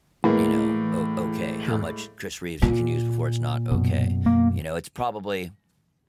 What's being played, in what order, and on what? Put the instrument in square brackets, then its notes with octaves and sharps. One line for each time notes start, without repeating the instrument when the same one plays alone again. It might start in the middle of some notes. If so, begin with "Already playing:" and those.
[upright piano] A2 G#3 A#3 [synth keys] E3
[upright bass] A#2
[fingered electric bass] F#2 B2
[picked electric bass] A#3